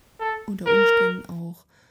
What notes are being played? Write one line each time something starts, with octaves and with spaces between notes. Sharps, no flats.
A4
A#4